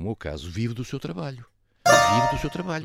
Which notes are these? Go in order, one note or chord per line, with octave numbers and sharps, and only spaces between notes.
D#4 D5 F5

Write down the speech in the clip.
meu caso, vive do seu trabalho. Claro. Vive do seu trabalho.